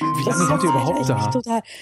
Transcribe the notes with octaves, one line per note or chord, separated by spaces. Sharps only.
D#3 C6
C4 F6
D#6
C#6
C6
C4 A#5
C3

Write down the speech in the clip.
wie lange wart ihr überhaupt da? Total.